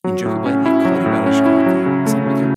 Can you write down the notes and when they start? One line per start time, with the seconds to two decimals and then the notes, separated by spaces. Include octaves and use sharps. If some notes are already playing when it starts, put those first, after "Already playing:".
0.04 F#3
0.26 A2
0.45 C#4
0.66 E4
0.85 F#3
1.06 A2
1.26 C#4
1.46 E4
1.66 F#3
1.86 C#3
2.06 A3
2.26 C#3